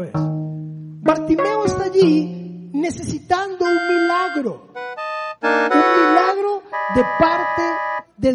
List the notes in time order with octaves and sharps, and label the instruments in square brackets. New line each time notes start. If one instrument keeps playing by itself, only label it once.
[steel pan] D#3
D#4
C#5
F#4
F3
[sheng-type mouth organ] F5 G6
B4 F#5
D#5 A5
A#3 D4 D#4 A#4 G#5 A5
F#4 A4 B4 C#5 F#5
[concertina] D5 D#5 G#5 B5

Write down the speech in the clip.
vez. Bartimeo está allí necesitando un milagro. Un milagro de parte de